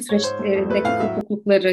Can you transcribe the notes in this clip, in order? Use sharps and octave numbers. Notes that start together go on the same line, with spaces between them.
G#2 C#5
G#2 C5
A3
F2
A3 B4
A2 F5
F#3 E5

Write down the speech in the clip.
süreçlerindeki kopuklukları,